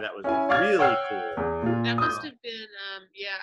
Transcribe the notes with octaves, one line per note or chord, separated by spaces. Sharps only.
C#4 E4 G#5
C#5 D5 F5 D6 F6 G#6
C#5 F#5 G5 E6 F6 C7
E2
A#2 F4
D#6 G6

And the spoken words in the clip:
That was really cool. That must have been, um, yeah.